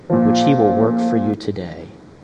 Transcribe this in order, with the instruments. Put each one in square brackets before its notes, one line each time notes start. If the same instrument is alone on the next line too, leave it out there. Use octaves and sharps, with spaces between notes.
[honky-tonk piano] A#2 F3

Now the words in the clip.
which he will work for you today.